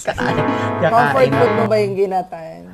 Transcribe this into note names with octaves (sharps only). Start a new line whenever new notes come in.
B2 B3
A2 A3
G#2 G#3
A2 A3
A2 A3
G#3